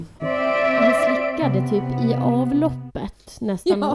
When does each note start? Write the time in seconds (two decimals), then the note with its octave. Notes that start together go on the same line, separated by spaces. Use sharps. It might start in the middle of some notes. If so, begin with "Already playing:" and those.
0.23 C4 D5 E5 C6 D7
1.42 C3 B3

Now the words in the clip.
Och han slickade typ i avloppet nästan Ja.